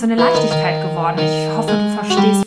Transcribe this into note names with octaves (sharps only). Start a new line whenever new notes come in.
E3 E4
D#3 D#4
D#3 D#4
D#3 D#4
G#3 G#4
F#4
G3 G4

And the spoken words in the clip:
so eine Leichtigkeit geworden. Ich hoffe, du verstehst,